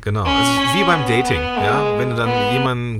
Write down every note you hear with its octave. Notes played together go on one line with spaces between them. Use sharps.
C#4
C#4
B3
B3
G#3
B3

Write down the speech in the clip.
Genau. Es ist wie beim Dating, ja. Wenn du dann jemanden